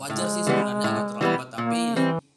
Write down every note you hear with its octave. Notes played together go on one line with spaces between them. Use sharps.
A2 G#3
E3 G3 B3
A2
E3 G3 B3
A#2 A#3
E3 G3 C4